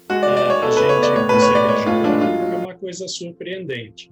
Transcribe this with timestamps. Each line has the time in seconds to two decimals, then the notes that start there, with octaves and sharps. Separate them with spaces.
0.10 G#3 F#4
0.23 D5
0.28 G#3
0.37 D5
0.46 G#3 C#5
0.62 B3 A4
0.77 C#3 B4
0.89 C#5
0.98 B3
1.03 D5
1.16 A2 C#5
1.29 A2 B4
1.42 C#5
1.51 A2 D5
1.69 G#3 C#5
1.86 A2 F4
2.04 G#3 D4
2.21 F#3 F4
2.40 F#3